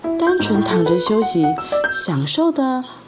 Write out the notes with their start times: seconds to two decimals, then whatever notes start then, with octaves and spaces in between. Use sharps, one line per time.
0.04 E4
0.27 G6
0.39 G#2
0.54 A2
0.71 A4
0.86 B4
1.07 C6
1.22 F#5
1.43 F#5
1.58 E6
1.72 D5
1.84 G6